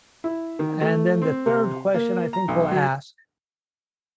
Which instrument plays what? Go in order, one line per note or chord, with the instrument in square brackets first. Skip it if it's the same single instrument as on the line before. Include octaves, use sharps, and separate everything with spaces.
[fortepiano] E4
D#3
A3
C4
C3
A#3
A#5
B1
F#3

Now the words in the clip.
And then the third question I think we'll ask